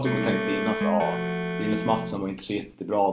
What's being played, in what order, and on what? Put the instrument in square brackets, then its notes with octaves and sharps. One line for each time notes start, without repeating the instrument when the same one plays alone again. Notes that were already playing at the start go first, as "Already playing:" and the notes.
[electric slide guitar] G3 A#3 C#4 [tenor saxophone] A3
[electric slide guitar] G#3
[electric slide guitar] F3 F#4 F#5 [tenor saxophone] A3